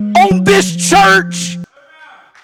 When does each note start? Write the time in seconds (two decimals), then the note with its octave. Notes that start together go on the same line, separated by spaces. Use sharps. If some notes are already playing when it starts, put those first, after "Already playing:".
Already playing: G#3
0.31 F#3
0.70 E3
0.75 F3